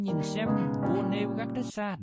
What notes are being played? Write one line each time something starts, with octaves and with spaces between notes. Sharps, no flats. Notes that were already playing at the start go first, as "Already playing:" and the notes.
D#3 G3 A#3
C#3 G#3 B3 D#4 G#4
A#2 G3 C#4